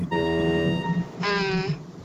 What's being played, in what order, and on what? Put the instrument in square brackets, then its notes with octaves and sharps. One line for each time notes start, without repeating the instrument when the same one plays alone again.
[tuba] E2 [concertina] A#5